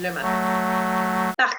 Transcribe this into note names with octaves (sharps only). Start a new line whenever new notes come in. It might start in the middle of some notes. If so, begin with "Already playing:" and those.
F#3 A3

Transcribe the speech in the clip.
le matin. Par